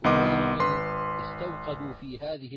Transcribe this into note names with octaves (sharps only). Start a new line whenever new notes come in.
C2 D#3 B3 D#5 C6 D6
G#1 B4 C6